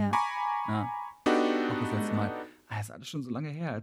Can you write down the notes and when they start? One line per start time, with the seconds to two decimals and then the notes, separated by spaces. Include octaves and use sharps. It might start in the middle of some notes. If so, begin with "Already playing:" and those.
0.13 G#5 A#5 B5 C#6 D6
1.26 B3 D4 D#4 F#4 G4 A4